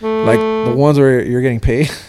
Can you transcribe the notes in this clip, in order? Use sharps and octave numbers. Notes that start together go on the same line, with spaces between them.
A3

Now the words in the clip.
like the ones where you're getting paid.